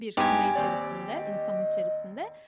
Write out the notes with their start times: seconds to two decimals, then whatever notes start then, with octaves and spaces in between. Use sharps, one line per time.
0.17 G2 B3 D#4 G4 G#5
0.55 D#2 C4 D5
1.13 D#5